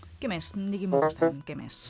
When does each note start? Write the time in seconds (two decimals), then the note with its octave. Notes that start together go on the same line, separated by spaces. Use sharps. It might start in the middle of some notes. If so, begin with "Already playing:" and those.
0.92 C#3
1.02 D#3
1.22 E3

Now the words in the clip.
Què més? Digui-m'ho vostè, què més?